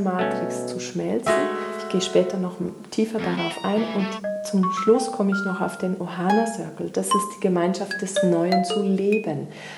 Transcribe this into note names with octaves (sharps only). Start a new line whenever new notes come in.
B2 A3 C#4
G#3 A3 F#4 E5
F2
E4
A#5
E3
A3
D#5
C#6
E6
G5
F6
G#5
C6
G#6
D5
F5
A4
D#7